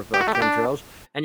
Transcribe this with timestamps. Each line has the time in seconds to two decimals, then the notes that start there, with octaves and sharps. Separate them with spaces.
0.14 G4
0.21 F#4
0.28 A3
0.35 G4
0.42 D4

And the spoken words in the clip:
of, of, chemtrails, and